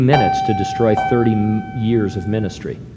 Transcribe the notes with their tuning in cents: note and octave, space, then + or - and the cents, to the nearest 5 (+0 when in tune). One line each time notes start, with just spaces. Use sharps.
G5 -30
G5 -45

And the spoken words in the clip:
minutes to destroy 30 years of ministry,